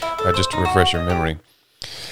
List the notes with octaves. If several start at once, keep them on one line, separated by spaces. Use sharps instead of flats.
E4
A4
C5
D#4
F#4
D#5
G4